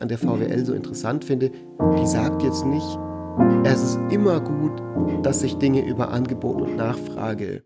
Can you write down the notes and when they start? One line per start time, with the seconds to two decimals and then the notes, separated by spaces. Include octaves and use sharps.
0.21 D3 F3 C4 F4
1.79 F2 D#3 A#3
3.37 A#2 G3 C4 F4
4.95 F2 D#3 G#3 D4 F4
6.54 D3 G#3 D4 F4